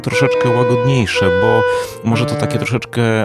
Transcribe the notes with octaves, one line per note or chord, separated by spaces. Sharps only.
B4
B4
D3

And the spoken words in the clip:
troszeczkę łagodniejsze, bo może to takie troszeczkę